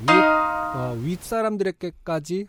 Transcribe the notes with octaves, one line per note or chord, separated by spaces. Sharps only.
D#4 D#5 F5 C6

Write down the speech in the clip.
위에 어, 윗사람들에게까지